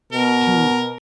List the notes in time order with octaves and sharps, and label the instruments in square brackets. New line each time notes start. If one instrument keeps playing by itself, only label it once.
[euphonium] B2 [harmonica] A#4